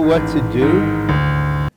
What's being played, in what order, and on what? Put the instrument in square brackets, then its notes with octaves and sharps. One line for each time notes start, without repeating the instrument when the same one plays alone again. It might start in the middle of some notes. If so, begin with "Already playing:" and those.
Already playing: [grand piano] A1 G#2 D#3
A1
G#2 D#3
D2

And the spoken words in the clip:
what to do?